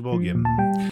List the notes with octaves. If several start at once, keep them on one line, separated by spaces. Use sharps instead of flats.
F3
A#2
A5
G3 G5